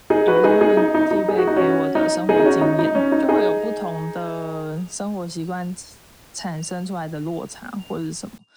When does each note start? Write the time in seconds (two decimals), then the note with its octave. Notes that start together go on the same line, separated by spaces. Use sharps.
0.10 D#4 G#4
0.27 F#4 B4
0.44 D#4 G#4
0.61 D#4 G#4
0.77 D#4
0.95 D#4
1.11 D#4
1.28 G#4
1.38 F#4
1.47 D#4
1.56 C#4 F#4
1.95 D#4
2.29 D#4 G#4
2.40 D#4
2.45 C#4 F#4
2.61 D#4
2.79 D#4
2.95 C#4
3.12 D#4
3.29 D#4 G#4